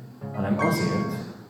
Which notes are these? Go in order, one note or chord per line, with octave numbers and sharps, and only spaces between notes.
G#2 C#3
D#5 B6 D#7
C#6 G6 C7
C3 C#7
F5 G#6